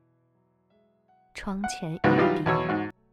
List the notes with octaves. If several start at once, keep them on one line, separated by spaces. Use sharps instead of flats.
F#5
C#2 G#2 F#3 B3 F#4
E3 F#3 G3 D#4 F4 G4
E2 B2 C#5 E6
G#2 F#4